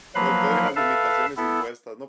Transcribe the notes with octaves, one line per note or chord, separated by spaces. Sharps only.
F3 F#3 A#3 B4 F5 B5
A4 B4 E5 F5 A5
B3 E4 A4